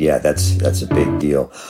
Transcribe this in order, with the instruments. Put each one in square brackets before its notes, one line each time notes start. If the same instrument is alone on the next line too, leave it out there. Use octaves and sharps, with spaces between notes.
[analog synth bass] F#2
[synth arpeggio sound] E2 C#3 D4 [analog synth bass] E4